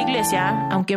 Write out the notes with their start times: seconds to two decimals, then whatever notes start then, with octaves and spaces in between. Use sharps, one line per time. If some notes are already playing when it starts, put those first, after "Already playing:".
Already playing: E3 A3 D4 F5 G5 A5
0.17 A5
0.31 C#3
0.46 A5